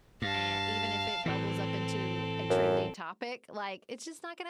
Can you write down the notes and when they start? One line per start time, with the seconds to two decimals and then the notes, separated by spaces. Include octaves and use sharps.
0.22 G2 F5 A5
1.26 A2 E3 C4 A4
2.50 F#2